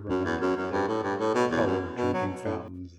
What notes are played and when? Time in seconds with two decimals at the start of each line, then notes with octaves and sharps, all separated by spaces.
0.09 F#2
0.25 E2
0.41 F#2
0.57 F#2
0.72 G2
0.88 A2
1.03 G2
1.19 A2
1.35 B2
1.51 E2
1.66 F#2
1.98 B2
2.13 F#3
2.44 A2